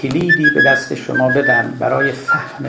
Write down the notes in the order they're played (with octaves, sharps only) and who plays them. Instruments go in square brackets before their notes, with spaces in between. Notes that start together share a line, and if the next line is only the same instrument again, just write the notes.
[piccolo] A6
G#6
G#6
G6
G#6
A6
G#6
F6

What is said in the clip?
کلیدی به دست شما بدم برای فهم